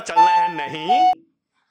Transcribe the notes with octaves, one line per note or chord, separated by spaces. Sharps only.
A5
F#5